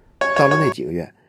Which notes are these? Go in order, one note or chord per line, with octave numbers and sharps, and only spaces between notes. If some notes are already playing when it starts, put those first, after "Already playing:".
C#4 C#5
C#5
F#3 C#5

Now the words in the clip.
到了那几个月，